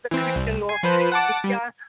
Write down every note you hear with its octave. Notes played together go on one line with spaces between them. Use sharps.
E3 C4
C2
G#5 G#6 C7
F3 B4 C5
F#5 A5 D6
G3